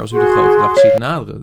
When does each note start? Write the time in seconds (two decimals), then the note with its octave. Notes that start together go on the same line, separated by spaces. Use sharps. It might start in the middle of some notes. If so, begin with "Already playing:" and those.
0.11 F#4 G#4 C6
0.77 C#5 F5